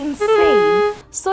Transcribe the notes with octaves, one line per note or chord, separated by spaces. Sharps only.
G#4
A4
G#4